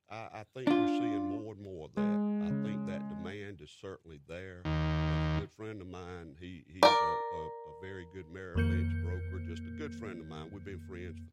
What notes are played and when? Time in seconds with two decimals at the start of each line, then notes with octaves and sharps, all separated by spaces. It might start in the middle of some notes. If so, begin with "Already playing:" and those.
0.67 D4 F4
1.97 G#3
2.51 C#3
4.65 D#2
6.83 A#4 D5
8.55 F2 D#3 A#3 G6 C#7